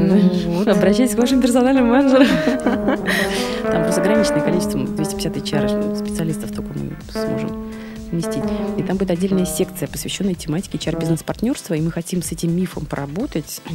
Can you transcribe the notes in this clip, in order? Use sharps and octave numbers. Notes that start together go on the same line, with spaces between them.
G#3
G#3
C#4
C#4
C#4
D4
D#4
A#3
G#3
G3
F#3
G3
B3
A3
A3
D4
D4
C#4
D4
A#3
G#3
G3
G#3
A3
A3
G#3
G3
F#3
D#3
E3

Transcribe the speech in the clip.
Ну, вот. Обращайтесь к вашим персональным менеджерам. Там просто ограниченное количество, 250 HR специалистов только мы сможем вместить. И там будет отдельная секция, посвященная тематике HR-бизнес-партнерства, и мы хотим с этим мифом поработать.